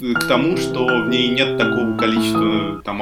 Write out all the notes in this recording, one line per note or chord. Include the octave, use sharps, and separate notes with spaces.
E3 F6
E3
C3
E3
E3 F6
C3
C3
C3
A2 F6
A2
A2 E6
A2
E3 D#6
E3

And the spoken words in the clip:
к, тому, что в ней нет такого количества там